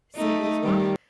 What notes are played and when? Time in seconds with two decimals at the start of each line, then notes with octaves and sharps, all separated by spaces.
0.15 A3 D#4
0.63 D#3 G3